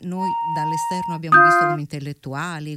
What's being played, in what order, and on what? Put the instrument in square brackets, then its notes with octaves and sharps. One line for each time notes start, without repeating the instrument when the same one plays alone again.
[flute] A#5
[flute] F4 [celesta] D#6 G6